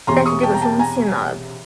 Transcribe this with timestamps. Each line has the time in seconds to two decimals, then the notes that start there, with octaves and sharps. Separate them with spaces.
0.07 E1 E2 C3 A#5 C6
0.25 C#6 D#6
0.43 G5 A5
0.54 A#5
0.62 G5 A5
0.79 G#5 A#5